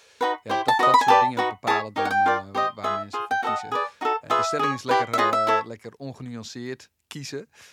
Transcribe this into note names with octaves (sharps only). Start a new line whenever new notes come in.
D#4 F#4 B4
E4 G4 C5
A5
F#4 B4 D#5 A#5
B5
G#5
G4 B4 D5 A5
D#4 F#4 B4
E4 G#4 C#5 A5
D#4 G4 A#4 C#5
F#5
G5
F4 A#4 D5
G4 C5 D#5
F4 G#4 B4 E5
F4 G#4 C5
G5
F#4 A4 C5 D#5 F#5
G#4 B4 D5
D#4 F#4 A4
F4 G#4 B4 E5
G#4 C#5
E4 G4 B4
E5
F4 G#4 B4 D#5
E5
E4 A4 C#5